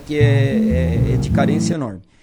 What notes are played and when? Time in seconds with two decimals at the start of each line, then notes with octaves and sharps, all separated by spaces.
0.20 A#2 C#3
0.51 A3
0.70 E2
0.95 F#1 B1 A#2 C#3
1.29 F#2 A2 E3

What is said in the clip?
Que é, é, é de carência enorme.